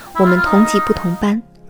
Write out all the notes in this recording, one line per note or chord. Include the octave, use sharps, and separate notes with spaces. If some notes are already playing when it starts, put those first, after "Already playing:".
E4
F4
F5
D#4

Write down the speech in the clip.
我们同级不同班，